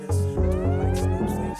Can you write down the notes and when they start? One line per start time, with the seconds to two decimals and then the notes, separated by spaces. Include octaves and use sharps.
0.09 F#2 C#3
0.37 E2 F#3
0.64 F#2 C#3
0.83 F#2
0.92 F#3
1.02 F#2
1.20 E1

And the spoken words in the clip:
us. Dude like Snoop say,